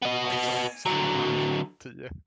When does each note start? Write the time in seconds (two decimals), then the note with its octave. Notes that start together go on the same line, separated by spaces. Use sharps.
0.02 B3 D#5
0.86 D3 F#3